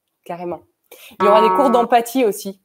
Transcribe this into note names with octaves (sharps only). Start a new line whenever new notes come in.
F#3